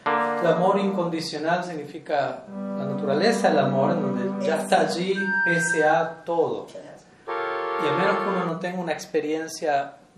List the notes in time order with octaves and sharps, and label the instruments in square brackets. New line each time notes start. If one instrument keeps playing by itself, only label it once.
[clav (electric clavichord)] D3 A#3
[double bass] G3 B3
[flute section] A#5 G6
[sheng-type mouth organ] F4 G4 A4 A#4 C#5